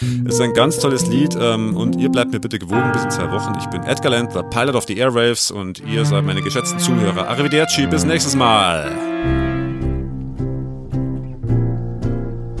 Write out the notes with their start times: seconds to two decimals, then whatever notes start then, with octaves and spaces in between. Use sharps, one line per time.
0.02 B2
0.30 A#4
0.56 D4
0.78 B4
1.00 F3
1.15 D4
1.71 F3
1.86 C4
2.72 G#2 B2 D3 A#3 G4
5.78 D3
6.25 D6
6.56 F3
7.17 F5
7.66 F2
8.18 C#4
8.83 F3 C#4 E4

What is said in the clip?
Es ist ein ganz tolles Lied ähm, und ihr bleibt mir bitte gewogen bis in zwei Wochen. Ich bin Edgar Land, der Pilot of the Airwaves und ihr seid meine geschätzten Zuhörer. Arrivederci, bis nächstes Mal.